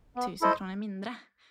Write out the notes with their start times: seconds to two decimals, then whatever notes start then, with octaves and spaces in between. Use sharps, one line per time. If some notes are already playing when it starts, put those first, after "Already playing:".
0.16 B3
0.41 E4 A4 C5 D#5